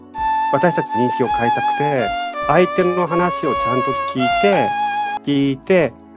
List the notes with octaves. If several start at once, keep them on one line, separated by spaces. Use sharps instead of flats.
A5
A5
G#5
F5
D5
C#5
C#5
F5
G#5